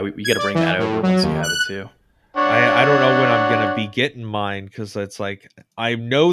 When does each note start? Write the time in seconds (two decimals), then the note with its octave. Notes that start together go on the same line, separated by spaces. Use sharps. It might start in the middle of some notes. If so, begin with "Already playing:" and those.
0.24 G#6
0.38 D5
0.55 E3
0.78 A2
1.03 F#3
1.23 D#2
1.43 F#6
2.37 D4 C#5 F#5